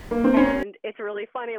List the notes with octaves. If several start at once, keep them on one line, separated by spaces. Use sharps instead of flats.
A#3
C4
C#4